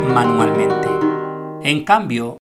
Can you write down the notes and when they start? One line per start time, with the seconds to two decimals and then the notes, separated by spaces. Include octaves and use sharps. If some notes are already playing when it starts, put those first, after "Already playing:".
Already playing: D#3 G3
0.09 F#4
0.24 C4
0.39 D#3
0.55 G3
0.70 F#4
0.86 C4
1.01 D#3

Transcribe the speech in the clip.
manualmente. En cambio,